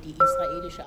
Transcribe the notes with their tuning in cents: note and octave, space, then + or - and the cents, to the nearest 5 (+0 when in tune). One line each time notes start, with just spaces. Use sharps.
C5 +40 E6 +35